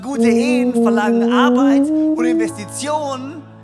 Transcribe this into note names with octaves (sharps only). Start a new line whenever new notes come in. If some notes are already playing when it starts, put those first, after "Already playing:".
A#3
B3
A#3
A#3
B3
C#4
D#4
E4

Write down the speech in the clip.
gute Ehen verlangen Arbeit und Investitionen